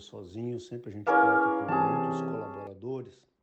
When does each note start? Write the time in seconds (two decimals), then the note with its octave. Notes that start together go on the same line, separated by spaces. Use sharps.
1.07 A#3 C#4 E4 G#4 B4
1.68 E3 C4 G4 G#4 A5